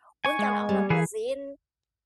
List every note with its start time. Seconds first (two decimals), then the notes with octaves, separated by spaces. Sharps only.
0.25 G#5 C#6
0.39 G#3
0.69 G3
0.90 E3 G#4